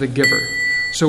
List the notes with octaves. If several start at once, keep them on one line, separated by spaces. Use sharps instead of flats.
B6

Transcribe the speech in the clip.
the giver. So,